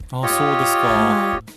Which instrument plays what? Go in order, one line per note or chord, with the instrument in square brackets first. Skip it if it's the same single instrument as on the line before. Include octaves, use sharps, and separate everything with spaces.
[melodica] F4 G4 C#5 D#5